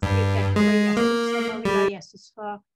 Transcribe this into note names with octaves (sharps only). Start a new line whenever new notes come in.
G2
G#3
A#3
G3